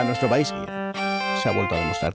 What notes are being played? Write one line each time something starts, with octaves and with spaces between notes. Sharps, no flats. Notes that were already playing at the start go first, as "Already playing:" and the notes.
Already playing: C4 F5
A4
G3
G3
G3 G5
C5
F4
A4 F5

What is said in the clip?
a nuestro país. Y, eh, se ha vuelto a demostrar